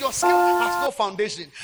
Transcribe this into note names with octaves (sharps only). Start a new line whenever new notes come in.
F4 A5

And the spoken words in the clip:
your skill has no foundation.